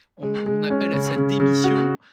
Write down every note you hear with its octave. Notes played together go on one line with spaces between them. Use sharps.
G#3
G#3
C#4
C#3
C#3
C#3
F#4